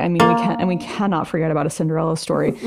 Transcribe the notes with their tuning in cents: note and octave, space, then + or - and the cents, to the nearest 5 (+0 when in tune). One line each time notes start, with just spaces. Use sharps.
A#3 +0 F4 +20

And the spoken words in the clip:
I mean, we can't and we cannot forget about a Cinderella story.